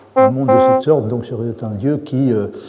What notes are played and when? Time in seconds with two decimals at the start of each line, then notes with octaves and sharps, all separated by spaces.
0.16 C4
0.48 C4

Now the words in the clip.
un, monde de cette sorte donc serait un Dieu qui,